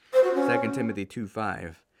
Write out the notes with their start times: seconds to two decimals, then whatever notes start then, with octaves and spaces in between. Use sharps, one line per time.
0.13 C5
0.24 F#4
0.34 C#4